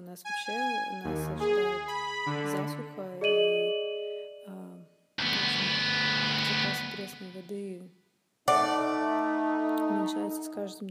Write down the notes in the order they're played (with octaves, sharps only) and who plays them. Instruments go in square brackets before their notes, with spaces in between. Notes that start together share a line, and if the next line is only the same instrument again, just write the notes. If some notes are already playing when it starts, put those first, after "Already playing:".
[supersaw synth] G#5
D#2
G#4
B5
D3
[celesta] G#4 D5 D#5 D#7 F#7
[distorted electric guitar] D2 B3
[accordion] A3 [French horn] D#4 [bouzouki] D5 [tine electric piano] F#5